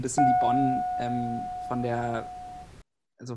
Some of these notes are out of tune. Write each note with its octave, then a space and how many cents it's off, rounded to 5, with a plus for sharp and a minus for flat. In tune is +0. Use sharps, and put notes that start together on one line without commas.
F#5 -25